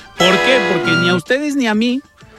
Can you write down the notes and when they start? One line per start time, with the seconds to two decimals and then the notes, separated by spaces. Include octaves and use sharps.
0.20 F4 G#4 B4 D5 E5 F#5 G#6
0.85 B2 G3 F6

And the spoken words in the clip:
¿Por qué? Porque ni a ustedes ni a mí